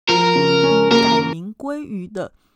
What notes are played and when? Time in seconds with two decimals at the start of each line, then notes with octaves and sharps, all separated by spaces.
0.08 F3 A#4
0.36 C#3
0.63 C#4
0.91 A#3 A#4